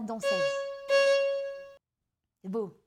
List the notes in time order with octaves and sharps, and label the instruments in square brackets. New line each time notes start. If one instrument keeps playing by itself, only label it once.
[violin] C#5
C#5